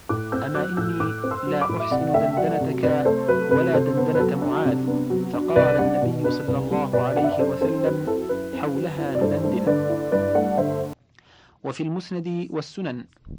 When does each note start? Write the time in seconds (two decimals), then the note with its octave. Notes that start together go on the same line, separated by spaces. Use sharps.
0.09 A2 D6 F#6
0.32 C4 E6 G6
0.55 F#3 D6 F#6
0.77 A2 E6 G6
1.00 A2 D6 F#6
1.24 C4
1.31 C6 E6
1.47 F#3
1.61 B5 D6
1.69 A2
1.80 E5
1.91 C3 D5 F#5
2.14 A3 E5 G5
2.37 F#3 D5 F#5
2.61 C3
2.83 C3 B4 D5
3.05 A3 A4 C5
3.28 F#3 B4
3.51 C3 B4
3.73 C3 A4 C5
3.97 B3
4.15 B4
4.20 F#3 A4
4.42 D4
4.65 C3
4.88 B3
5.10 F#3
5.33 D4
5.56 C2 B4 D5
5.79 G3 D5 F#5
6.02 B2
6.24 D4 B4
6.48 C2 B4
6.71 G3
6.93 B2 B4 D5
7.16 D4 F#5
7.24 E5
7.32 D5
7.39 F#2 A4 C5
7.61 C4 A4 C5
7.85 F#3 B4
8.07 E4 A4
8.29 F#2 B4
8.53 C4
8.75 F#3
8.98 E4
9.15 D5
9.21 G2 A4 C5
9.44 A3
9.66 D3 B4 D5
9.89 E4
10.12 G2 B4 D5
10.35 A3 D5 F#5
10.57 D3 C5 E5